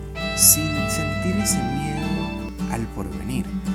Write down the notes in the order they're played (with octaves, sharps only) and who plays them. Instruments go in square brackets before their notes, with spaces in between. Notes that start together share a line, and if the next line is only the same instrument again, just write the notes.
[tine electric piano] E3 [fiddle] E5
[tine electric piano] G2
A3
A3
G2
A3
[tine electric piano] E4 [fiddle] G5
[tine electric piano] G3
E4
[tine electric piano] E4 [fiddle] A5
[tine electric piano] G3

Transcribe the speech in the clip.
sin sentir ese miedo al porvenir,